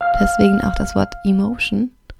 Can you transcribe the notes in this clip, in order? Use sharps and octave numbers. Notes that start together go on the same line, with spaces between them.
F5 F6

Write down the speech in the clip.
Deswegen auch das Wort Emotion.